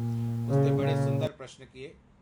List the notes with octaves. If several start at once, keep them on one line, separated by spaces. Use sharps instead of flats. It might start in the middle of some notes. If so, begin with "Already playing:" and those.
Already playing: A#2
C#3
A#2 C#3